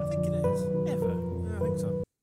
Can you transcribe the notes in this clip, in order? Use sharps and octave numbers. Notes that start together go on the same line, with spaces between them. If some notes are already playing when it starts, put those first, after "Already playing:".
Already playing: F2 D3 F3 D5
F2 D3 F3
F#2 D#3 F#3 B4
F#2 D#3 F#3
F2 F3 A#4
F2 F3
G#2 D#3 F#3 B4